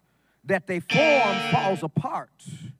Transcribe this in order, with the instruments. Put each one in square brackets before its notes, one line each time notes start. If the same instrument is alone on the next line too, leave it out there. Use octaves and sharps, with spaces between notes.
[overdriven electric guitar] D3 [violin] A#3 G5